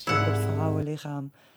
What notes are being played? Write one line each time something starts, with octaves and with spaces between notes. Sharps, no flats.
C2 G#2 E4 F#5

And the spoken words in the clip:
natuurlijk dat vrouwenlichaam,